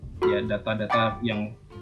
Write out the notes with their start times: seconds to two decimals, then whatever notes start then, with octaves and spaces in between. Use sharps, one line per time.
0.22 F#4 A4 B5 F6
0.90 F#5 G5 B5 D6 A6 C#7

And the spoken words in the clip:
ya data-data yang